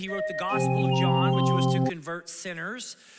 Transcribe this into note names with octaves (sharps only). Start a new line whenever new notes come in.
D#5
C3 F3 C4 G#5
A#5
C6